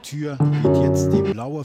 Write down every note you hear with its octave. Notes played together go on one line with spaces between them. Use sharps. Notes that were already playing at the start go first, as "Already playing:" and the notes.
D3
F#2 F#3
G3